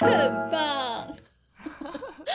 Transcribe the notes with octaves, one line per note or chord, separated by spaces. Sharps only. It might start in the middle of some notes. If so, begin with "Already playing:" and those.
A2 F#3 A#3 E5 G#5 F6